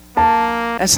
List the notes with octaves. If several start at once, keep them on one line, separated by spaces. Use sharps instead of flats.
A#3 A5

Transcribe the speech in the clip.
That's